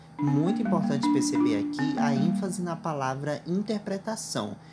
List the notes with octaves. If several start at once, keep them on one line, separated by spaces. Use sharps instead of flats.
D4
C4
A#3
G3
A#3
D4
D4
F4
C4
A#3
G3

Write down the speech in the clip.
Muito importante perceber aqui a ênfase na palavra interpretação